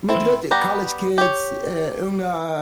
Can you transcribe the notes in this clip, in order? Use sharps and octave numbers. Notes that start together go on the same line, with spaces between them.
C4 E4
G3 B3 G4 A#5
G4 C#5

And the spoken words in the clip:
men du vet, college kids, eh, unga,